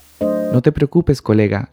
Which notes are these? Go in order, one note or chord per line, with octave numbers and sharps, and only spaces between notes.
F#3 A3 D4 C5 D#5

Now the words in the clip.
No te preocupes, colega.